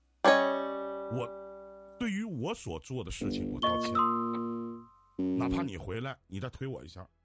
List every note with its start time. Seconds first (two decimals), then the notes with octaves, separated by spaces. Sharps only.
0.24 G3 C#4 C5 C#5 D#5
3.21 G1
3.62 A#2 D#5 C#6 G7
3.95 C6 D#6 E6
5.18 F#2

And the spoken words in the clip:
我对于我所做的事情，我道歉。哪怕你回来，你再推我一下，